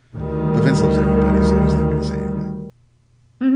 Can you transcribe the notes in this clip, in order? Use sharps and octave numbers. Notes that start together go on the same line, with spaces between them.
D2 D#3 G3